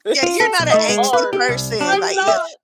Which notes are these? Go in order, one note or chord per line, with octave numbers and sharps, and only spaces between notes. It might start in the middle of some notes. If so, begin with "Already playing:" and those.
F4
A4
B1
A3
G#3
B4
G4
C2
D4
G4
E5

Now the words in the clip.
Yeah, you're not an angsty hard. person. I'm Like, yeah, not.